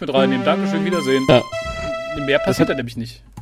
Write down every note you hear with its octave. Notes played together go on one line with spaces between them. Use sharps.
G3
C6
E5